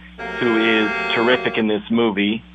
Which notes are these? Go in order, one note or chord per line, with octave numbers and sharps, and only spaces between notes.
C3 F#3 A3 A#3